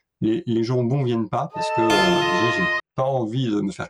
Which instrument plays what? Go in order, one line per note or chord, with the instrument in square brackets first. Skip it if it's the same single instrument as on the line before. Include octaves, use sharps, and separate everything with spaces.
[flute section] A4 A5 [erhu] D#5
[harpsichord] F4
[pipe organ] D#5 [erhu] C6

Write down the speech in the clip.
les, les, gens bons viennent pas parce que déjà j'ai pas envie de me faire